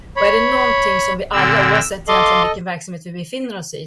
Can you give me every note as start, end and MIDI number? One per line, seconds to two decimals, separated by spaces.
0.16 1.13 73
0.16 1.13 83
1.32 1.79 46
1.32 1.79 50
1.32 1.79 60
1.32 1.88 88
2.08 2.52 69
2.08 2.52 75
2.08 2.43 77
2.08 2.43 84
2.08 2.43 86